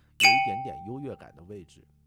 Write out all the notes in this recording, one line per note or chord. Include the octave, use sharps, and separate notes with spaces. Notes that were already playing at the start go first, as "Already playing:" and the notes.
G5 C#7 D#7 E7 F#7